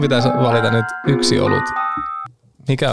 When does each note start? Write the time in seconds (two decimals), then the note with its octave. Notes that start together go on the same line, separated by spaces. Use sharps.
0.01 B3 D#4
0.18 A#3 D5 G5 G#5 E6
0.49 F#5 A#5 C6 F6 G6 G#6
1.04 B3 C4 F4 F#4 G#4 C5
1.45 A5 C6 D6 D#6 F#6 A#6
1.76 G5 D#6 E6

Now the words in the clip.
pitäisi valita nyt yksi olut, mikä